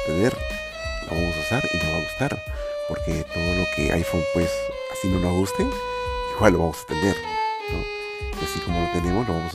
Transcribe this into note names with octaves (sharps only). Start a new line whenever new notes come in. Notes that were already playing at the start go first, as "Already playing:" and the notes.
Already playing: C#5
D#5
E5
D#5
D5
D#5
C#5
C5
B4
A#4
A4
G#4
G4
F4
F#4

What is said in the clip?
tener, lo vamos a usar y nos va a gustar, porque todo lo que iPhone pues así no nos guste, igual lo vamos a tener, ¿no? Y así como lo tenemos, lo vamos